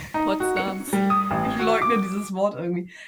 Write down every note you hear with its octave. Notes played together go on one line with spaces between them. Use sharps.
D#4
F#4
C#7
G3
D#6
A1
F#4
D6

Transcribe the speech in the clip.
Potsdam. Ich leugne dieses Wort irgendwie.